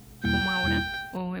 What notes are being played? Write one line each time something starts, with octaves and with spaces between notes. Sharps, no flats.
E2 B2 G3 A#3 E4 G5
E2 B2 G3 A#3 E4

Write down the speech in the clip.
como ahora, o